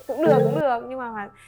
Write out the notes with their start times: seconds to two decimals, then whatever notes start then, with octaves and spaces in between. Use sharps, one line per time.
0.25 D3 F3 A3 A4
0.33 C5
0.40 A#4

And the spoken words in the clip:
Cũng được cũng được nhưng mà